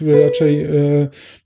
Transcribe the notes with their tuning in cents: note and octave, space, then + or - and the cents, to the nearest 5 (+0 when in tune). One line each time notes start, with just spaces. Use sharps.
B4 -10